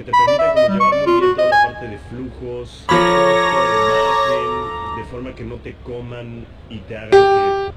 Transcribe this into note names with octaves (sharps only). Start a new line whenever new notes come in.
B5
D5
E5
D#5
G3
C#6
D5
F4
F#4
D#5
G#5
F3 A4 C#5 A#5 B5 D6 A#6
G4